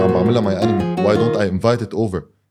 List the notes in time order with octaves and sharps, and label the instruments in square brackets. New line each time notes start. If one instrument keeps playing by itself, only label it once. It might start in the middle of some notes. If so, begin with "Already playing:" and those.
Already playing: [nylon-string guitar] A#2 F#4
F3
G#2
F3
G#2 F4
F3 G#4
F#3 F#4
D#3 F4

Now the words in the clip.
عم بعملها my enemy why don't I invite it over